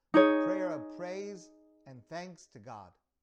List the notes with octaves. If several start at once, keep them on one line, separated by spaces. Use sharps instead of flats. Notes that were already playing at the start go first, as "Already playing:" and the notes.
D#4 G#4 C#5